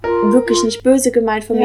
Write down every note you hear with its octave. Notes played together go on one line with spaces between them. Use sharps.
F4 A#4
F4